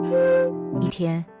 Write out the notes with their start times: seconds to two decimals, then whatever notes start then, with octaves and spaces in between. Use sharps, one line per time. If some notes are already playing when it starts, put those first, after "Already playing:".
Already playing: F3 D#4 G4
0.12 C5
0.73 C3 G3